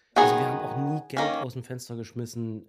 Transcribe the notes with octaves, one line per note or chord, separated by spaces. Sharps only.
D#3 F#3 B3 D#4 G#4
D#3 A#3 C#4